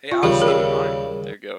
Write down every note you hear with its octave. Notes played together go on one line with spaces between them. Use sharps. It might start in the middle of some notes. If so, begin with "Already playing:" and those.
F4
D#2 C#3 G3 G4
A#4
G#4